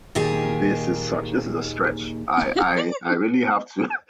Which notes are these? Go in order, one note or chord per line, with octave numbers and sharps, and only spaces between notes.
D#2 A#2 D#3 G4 G#4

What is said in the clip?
This is such. This is a stretch. I, I, I really have to.